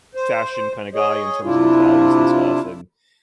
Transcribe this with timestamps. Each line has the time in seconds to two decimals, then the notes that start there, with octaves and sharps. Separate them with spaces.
0.15 C5
0.95 G#4 C#5 D#5
1.45 C3 D4 E4 F4